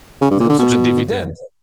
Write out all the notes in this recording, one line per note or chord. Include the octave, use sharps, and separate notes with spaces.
C#3
G2
A#2
D3
B2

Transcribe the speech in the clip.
זה גם סוג של דיבידנד.